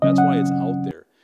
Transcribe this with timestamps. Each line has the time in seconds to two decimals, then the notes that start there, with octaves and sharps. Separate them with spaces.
0.02 C#3 F#3 C#4 D#5
0.18 F#5